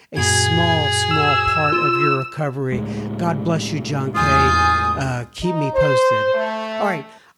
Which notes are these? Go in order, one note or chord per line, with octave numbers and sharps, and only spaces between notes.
F#2 A#2 F#4 G#4 G#6
E6
F4
C#2 A2 G#3
E2 F4 G#5 D#6 G6
D#4
C5
A3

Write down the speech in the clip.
a small, small part of your recovery. God bless you, John K. Uh, keep me posted. All right.